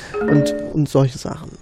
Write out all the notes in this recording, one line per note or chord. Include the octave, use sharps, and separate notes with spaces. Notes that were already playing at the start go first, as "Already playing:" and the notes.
G#4
A3
D4
D5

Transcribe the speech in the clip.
und, und solche Sachen.